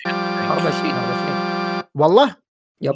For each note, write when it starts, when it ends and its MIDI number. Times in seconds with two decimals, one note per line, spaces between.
0.05 1.81 53
0.05 1.81 55
0.05 1.81 86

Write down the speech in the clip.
24 24 والله yep.